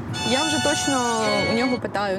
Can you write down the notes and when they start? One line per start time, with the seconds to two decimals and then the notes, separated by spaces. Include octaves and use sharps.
0.14 F#5 A5
1.21 C#4 C#7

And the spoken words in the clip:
я вже точно у нього питаю.